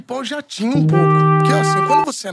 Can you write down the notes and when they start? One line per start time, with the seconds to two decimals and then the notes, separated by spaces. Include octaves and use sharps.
0.75 D#3
0.92 G4
1.89 A5